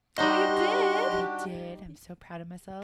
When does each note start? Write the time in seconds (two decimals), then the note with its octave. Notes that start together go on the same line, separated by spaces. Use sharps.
0.18 G3 D4 D#4 F#4 G4 C5 D#5 C6